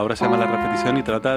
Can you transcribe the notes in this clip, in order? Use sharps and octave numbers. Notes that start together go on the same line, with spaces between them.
G#3 F4 F#4 A5 B5 A#6 C7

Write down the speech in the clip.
obra se llama La repetición y trata